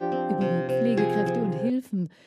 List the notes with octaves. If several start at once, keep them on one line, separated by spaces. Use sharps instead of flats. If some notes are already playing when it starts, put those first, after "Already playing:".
Already playing: F3 D4 G4
C4
C3
C3
F3 G#4
F3